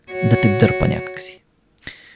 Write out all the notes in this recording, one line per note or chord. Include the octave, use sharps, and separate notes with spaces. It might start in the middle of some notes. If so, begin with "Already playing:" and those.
F#4 C#5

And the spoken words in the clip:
да те дърпа някакси.